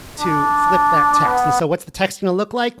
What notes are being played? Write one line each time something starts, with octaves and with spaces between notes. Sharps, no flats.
D4
B3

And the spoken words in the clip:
to flip that text. And so, what's the text going to look like?